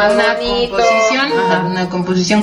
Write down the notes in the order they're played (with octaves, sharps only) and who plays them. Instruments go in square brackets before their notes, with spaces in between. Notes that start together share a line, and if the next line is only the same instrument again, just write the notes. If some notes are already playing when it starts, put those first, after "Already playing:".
Already playing: [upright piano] D#5
[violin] C5
A#4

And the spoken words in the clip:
alguna composición, Ajá. alguna composición